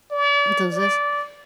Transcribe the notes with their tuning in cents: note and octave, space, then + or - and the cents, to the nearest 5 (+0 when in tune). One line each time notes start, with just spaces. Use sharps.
D5 -40
D5 -15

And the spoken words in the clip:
Entonces,